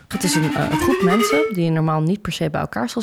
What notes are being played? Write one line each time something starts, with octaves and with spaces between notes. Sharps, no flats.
C4
D4
D#4
D4
C4
D4
D#4
F4
F#4
G4
G#4
G#4
A4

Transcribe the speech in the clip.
Het is een, uh, groep mensen die je normaal niet per se bij elkaar zal